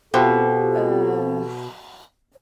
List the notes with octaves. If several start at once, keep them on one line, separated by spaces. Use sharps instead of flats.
B2 C4 F4 G4 A4